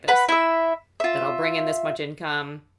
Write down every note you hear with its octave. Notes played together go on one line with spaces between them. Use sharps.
B4 F#5 B5
E4 E5
F4 E5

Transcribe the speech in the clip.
this. That I'll bring in this much income,